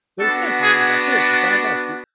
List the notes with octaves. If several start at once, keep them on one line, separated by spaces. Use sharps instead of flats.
B3 D4 F#4 A4
G#4